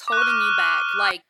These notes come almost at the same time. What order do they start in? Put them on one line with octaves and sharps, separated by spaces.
D6 F#6 C#6 F6